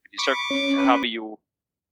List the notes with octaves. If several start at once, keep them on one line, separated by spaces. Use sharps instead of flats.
B5 C#6 D6
C#4
B4